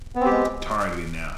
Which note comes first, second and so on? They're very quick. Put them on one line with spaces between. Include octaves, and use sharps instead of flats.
B3 C4 G4 G#3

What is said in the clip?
targeted now.